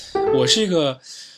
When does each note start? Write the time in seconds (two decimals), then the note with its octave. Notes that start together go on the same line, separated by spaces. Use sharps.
0.15 G4
0.26 A4